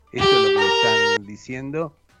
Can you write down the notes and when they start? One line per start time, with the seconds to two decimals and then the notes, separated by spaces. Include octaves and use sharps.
0.19 G4
0.58 A#4